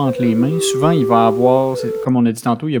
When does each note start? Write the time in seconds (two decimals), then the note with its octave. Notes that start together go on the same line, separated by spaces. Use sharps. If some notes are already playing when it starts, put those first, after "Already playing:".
0.04 C5
0.15 B4
0.25 E4
0.37 E4
0.48 G4
1.73 B4
1.79 A4